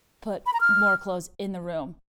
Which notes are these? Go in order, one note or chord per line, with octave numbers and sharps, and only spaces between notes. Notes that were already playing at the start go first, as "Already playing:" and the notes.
B5
A#5
F6